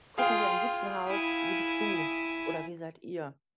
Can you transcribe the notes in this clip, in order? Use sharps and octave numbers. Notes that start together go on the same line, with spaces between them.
F4 G#4 F5 G5
E4 G#5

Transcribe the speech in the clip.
Gucken wir im siebten Haus, wie bist du oder wie seid ihr?